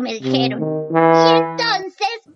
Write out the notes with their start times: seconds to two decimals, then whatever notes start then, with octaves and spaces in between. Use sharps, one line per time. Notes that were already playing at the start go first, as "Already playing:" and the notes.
0.23 C3
0.58 D#3
0.92 E3